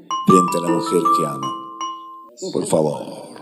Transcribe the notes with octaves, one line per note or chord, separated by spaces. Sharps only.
C6
D6
B5
E4 A4 C5 B5
E6
D6
C6
C6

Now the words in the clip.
frente a la mujer que ama. Por favor,